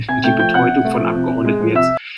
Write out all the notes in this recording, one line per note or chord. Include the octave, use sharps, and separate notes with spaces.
C3 G#5 G#6
A3 G5 G6
F3 G5 G6
C3 F#5 F#6
C3
A3
F3
C3
C3
G#3
F3
C3 E5 E6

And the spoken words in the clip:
die Bedeutung von Abgeordneten jetzt